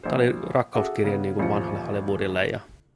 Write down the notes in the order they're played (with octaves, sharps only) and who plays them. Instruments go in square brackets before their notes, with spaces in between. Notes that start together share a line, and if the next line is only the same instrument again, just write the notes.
[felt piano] A#1 C5
F#4 G#4 A4 E5 F#5 D6
C#3 B3
D#1 A1 F3 C#7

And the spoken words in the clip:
Tämä oli rakkauskirje niin kuin vanhalle Hollywoodille ja